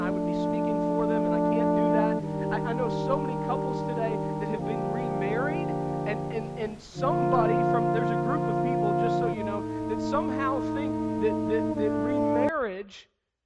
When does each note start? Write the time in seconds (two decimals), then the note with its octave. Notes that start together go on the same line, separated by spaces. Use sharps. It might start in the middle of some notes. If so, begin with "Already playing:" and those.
Already playing: F3 A3 D4
2.20 D#3 G3 D4 G4 A#4
4.58 D3 F3 A#3 D4 G4
6.96 D3 F3 A#3 F4
9.35 A2 A3 D#4
11.73 A2 A3 D4